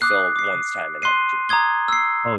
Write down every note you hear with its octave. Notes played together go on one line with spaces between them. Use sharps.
D6 D#6 F#6 C7
D6 C7
C6 F#6 C7 D#7
A#5 D6 D#6 G#6 G7
E6 C7